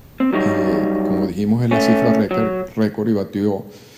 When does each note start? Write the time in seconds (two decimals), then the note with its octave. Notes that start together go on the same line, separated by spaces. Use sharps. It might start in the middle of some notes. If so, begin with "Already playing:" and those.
0.20 C4
0.33 F#3 G3 D#4 C#5
1.71 A3 C#4
2.31 F#3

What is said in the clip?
y eh, como dijimos es la cifra récord y batió